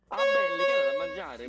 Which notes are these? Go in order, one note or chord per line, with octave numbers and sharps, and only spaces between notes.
C#5
C#5